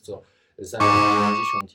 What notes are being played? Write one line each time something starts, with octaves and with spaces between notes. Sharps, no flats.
G#2 C#6 D6 C#7